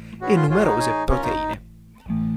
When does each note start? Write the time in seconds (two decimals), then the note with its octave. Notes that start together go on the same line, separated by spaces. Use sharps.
0.21 C#4 F#4 G#4 B4 F#5
0.35 F4
0.50 F4 G#4 C#5 F#5
0.64 D#4
0.79 G#4 C#5 G#5
1.09 C#4 F4 A#4 C#5
1.23 D#4